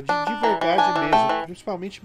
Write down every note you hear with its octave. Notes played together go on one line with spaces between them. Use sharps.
D4
D4
E3 A#5
E3
D4 G#5
E3
A3 G5
E3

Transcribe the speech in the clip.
de, de verdade mesmo, principalmente